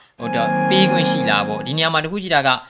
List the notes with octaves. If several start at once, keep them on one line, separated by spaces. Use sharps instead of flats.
D#3 F#3 A#3 C4 G#5